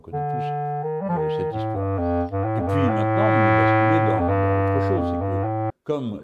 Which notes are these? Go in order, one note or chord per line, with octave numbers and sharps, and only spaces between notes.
D3
D#3
G3
F3
D#3
A2
G2
F2
G2
A2
F2
G2
A2
F2
G2
F2
G2
A2